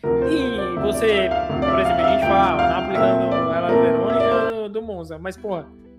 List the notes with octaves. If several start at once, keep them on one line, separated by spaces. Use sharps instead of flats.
D2 C3 F3 A#4
C5
C5
D5
D2 C3 F3 E5
D5
E5
F5
D2 C3 F3
D5
E5
F5
E5
F5
D2 C3 F3 G5
F5
A#2 A3 C4 E5
D5
A#2 A3 C4 A#4
E5
D5
C5